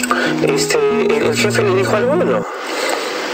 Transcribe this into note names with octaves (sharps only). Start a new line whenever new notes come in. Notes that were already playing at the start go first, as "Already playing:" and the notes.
Already playing: B3
F4
D#3
D#3
G#4
G#4
A#3
G#4
A#2
A#2
F4
C#4
A#3
F3
A#3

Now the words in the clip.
Este, ¿el, el jefe le dijo algo o no?